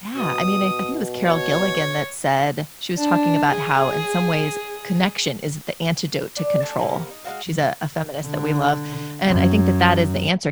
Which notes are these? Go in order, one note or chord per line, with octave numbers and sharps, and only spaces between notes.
B2 D#6
C#5
D4
G#4
D4
A3 D4 A4 G#5
C3 A#3 B3
D#4
G#3 C4 F#4 F5
D3
F#2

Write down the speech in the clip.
Yeah. I mean, I, I think it was Carol Gilligan that said she was talking about how, in some ways, connection is the antidote to control. She's a, a, feminist that we love. And I think that that is the answer.